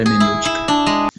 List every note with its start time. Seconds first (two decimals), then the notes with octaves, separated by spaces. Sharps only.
0.06 G#4
0.20 E4
0.45 E4
0.68 D4
0.86 G#3